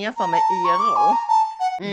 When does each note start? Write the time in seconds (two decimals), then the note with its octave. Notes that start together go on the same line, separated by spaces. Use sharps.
0.17 A#5
0.32 A5
0.49 A#5
0.64 C#6
0.79 D6
0.96 G#5
1.12 A#5
1.28 A5
1.60 F#5